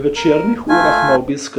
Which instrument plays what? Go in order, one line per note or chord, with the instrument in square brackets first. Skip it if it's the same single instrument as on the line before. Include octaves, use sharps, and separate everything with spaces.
[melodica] A#4
A3 F4 G#5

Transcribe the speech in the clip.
večernih urah na obisk